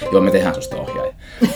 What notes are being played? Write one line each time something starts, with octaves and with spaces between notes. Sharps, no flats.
D4
C4
G3
C4